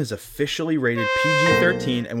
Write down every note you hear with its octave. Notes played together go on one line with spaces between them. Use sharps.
C5
B1 A#3 A#6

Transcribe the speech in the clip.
is officially rated PG-13 and